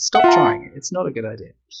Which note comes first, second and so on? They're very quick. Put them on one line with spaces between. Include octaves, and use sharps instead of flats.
F#5 E5 F4 A#5 A5